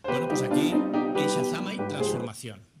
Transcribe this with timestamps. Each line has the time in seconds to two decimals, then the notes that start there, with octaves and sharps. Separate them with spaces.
0.04 C5
0.08 B2 G4 B4
0.30 G3 D#4 G4
0.50 B2 D4 F4
0.72 G3 C4 D#4
0.93 B2 D#4 G4
1.15 G3 G4 B4
1.36 B2
1.57 G3
1.78 G#2 G4 B4
1.99 F3 G#3 G#4 C5
2.12 B4